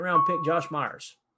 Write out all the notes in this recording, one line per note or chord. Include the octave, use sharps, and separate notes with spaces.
C#6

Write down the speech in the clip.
round pick, Josh Myers.